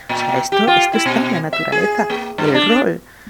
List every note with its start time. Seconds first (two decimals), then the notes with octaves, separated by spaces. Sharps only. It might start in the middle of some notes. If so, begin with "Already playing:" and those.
0.09 A#2
0.52 G4
0.67 F4
0.93 E4
1.05 B2
1.53 E5
1.72 G#4
2.10 A#3
2.38 G2
2.54 D4